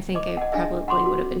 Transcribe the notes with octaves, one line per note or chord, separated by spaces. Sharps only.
D#5 D6
D#5 F#5
D4 G#4 D5 E5
F#5 B5 C6 D6
F#4